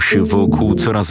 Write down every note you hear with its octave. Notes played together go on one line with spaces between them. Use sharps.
A3
A3
D#2
F3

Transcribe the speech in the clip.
się wokół coraz